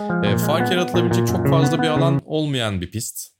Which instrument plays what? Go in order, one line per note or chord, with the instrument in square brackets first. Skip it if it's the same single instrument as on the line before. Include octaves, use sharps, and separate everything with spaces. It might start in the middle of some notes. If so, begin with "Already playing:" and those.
Already playing: [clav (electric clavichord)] G#3
F3
A#2
G#3
B3
B3
A#2
A#2
F#2
C#3
B3
B3
C#3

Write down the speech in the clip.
E, fark yaratılabilecek çok fazla bir alan olmayan bir pist.